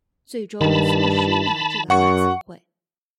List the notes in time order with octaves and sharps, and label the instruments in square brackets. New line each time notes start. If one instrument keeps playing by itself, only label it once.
[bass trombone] G2 [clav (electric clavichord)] D#3 [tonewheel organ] A5 B5
[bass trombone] F#2 [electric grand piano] F#5 C#6 C#7